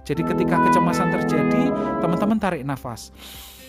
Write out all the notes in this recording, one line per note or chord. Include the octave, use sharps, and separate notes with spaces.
E2 B2 G#3 A4
B4
A4
G#4
D#2 C#3 G#3 E4